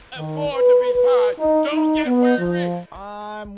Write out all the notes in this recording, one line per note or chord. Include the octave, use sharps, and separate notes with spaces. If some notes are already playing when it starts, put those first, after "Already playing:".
D#3
B4
B4
D#4
D#4
B3
F3